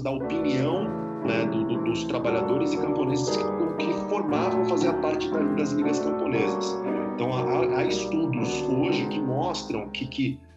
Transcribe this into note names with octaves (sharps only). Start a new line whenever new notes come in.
A3 D4 F#4 B4
C#3 E3 A3
C3 E3 G#3 C#4 E4
E3 A3 C4
G3 A#3 D4 F#4 A4
D3 F#3 A#3
G3 A#3 D#4 G#4 B4
G3 A#3 D#4
A#2 F#3 A3
D#3 F#3 A#3
E3 G#3 C4 E4
A3 D4 F#4 A4
G3 A#3 C#4 F#4 A4
G3 B3 D#4
B2 F#3 A#3
G3 A#3 D#4
D3 F#3 B3
D#3 G#3 C4